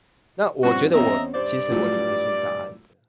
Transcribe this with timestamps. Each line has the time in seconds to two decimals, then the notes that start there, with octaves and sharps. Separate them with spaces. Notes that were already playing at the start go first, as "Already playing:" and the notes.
0.64 G2 F3 C4 F#4
0.95 E2 C4 C#4 D#5 E5 A#5
1.34 G2 C5 D5
1.71 A2 F3 F#3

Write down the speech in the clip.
那我觉得我其实我理不出答案的，